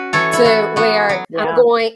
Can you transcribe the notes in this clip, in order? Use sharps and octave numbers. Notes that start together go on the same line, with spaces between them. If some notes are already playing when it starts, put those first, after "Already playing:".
Already playing: C#4 F#4 B4
E3 A4 C#5
E4
E3 F#4
B3 F#4
F#3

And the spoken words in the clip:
to where I'm going.